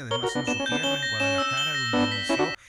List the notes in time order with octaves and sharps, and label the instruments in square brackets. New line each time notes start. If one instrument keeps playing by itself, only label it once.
[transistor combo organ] A#4 C#5 [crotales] G7
[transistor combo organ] F#4 A#4
[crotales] A#6
[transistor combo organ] B3 D4
[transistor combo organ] B3 D4 [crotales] E7
[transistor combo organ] C#4
[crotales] G6
[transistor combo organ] B3 D4
[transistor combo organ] C#4 [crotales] G7
[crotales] A#6
[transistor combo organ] C#4 [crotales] E7
[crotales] E6
G7
A#6
[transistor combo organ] B3 D4 [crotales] E6
[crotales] B6
[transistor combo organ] C#4 E4 [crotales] E7
[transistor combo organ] D4 F#4